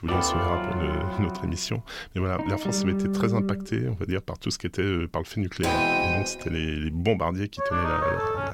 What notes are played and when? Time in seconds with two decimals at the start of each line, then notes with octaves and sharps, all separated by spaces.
0.08 D#2 B3 C4 F4 A4 D5 E5
0.55 F#3
2.39 D#4
2.65 G3
5.63 B2 E3 G#3 C4 G5 D#7
7.59 C#5
7.71 D4
7.84 D#4
8.02 C#5
8.17 A4
8.37 C#4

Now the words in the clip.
vous voulez, on se reverra pour une, autre émission. Mais voilà, l'Air Force avait été très impacté, on va dire, par tout ce qui était euh, par le fait nucléaire. Et donc, c'était les, bombardiers qui tenaient la,